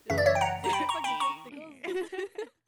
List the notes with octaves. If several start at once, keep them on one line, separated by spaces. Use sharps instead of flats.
F#2 C#3 E3 E5
D5
C#5 E5
G5
F#5 A#5
A#5
G5 B5
A#5 C#6
G5 B5
A#5 C#6